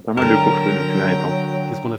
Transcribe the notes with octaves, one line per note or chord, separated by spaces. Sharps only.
D3 F#3 A#4 G5 A5 A#5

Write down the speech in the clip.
pas mal de courses ces derniers temps. Qu'est-ce qu'on a